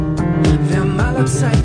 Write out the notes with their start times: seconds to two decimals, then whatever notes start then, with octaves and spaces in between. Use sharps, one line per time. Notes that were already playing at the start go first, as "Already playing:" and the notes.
Already playing: D#3
0.19 F3
0.33 D#3
0.46 D3
1.17 C3
1.35 D3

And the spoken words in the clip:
Wir haben alle Zeit